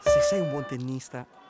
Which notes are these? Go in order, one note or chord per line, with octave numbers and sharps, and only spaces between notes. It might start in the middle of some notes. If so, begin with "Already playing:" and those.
D5